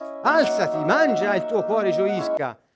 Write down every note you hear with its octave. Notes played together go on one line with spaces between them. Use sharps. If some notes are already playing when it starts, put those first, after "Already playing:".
Already playing: C#4 E4 D#5
F#3 A#3 D#4 E5
F#5
E5
F#3 A#3 D#4 E5
E5
F#5
E5
A#3 D#4 E5
A#3 D#4
F#5
G#3 C#4 E4 E5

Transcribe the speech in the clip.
Alzati, mangia, il tuo cuore gioisca.